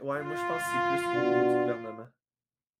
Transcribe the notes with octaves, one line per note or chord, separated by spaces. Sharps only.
F4
B2 D4 F#4